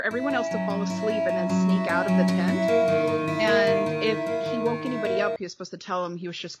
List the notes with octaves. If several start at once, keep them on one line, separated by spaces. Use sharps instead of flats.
E4
C#4
F#3
F#3
E4
C#4
F#3
F#3
E4
C#4
F#3
F#3
E4
A#3
D#3
D#3
E4
A#3
D#3
D#3
E4
A#3
D#3
D#3
E4
A#3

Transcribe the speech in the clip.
everyone else to fall asleep and then sneak out of the tent. And if he woke anybody up, he was supposed to tell them he was just